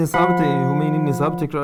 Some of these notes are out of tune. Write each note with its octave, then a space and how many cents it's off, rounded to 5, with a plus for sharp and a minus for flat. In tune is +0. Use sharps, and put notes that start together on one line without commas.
F3 +0 F#5 -40 B5 +0